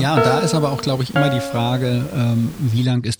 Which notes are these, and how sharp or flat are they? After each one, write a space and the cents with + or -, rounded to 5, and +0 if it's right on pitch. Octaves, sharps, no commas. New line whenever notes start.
A#3 +45 A#4 -45 E5 +0
C#4 +0 F5 +10